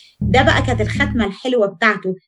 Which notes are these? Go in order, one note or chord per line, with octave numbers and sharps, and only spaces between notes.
D1 E2 A2 G#3
D1 G#3 C4